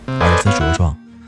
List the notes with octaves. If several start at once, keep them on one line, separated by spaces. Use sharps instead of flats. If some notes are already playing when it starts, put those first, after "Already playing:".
C3
A4 B4 C5 D5 D#5 G#5
B3 C#5 F5
E4 F#5